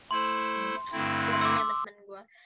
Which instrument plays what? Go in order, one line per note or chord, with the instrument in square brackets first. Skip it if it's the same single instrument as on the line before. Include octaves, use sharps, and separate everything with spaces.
[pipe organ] A3 E4 A4 C5 [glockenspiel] C6
[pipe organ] G2 D3 A3 C4 E4
[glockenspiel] C6
E6
D6
D6